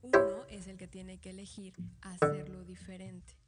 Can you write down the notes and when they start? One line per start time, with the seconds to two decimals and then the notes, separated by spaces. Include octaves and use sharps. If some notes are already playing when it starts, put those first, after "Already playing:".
0.14 E4 G4 C5 C#5
2.22 D3